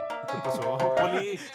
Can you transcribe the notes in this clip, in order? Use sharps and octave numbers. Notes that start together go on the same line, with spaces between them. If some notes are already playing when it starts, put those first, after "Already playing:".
Already playing: D5 E5
A#3
C#4
C3
C3
C3
A#3 D#5 F5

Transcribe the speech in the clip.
¿Qué pasó, Poli?